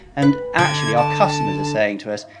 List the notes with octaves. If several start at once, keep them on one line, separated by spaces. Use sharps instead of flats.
B4
D3 G#6
A5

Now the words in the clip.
And actually, our customers are saying to us,